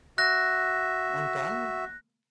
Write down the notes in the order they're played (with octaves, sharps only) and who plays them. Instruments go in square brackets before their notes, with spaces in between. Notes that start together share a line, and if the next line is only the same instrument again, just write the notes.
[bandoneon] F#4 E5 [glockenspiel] F#6 A#6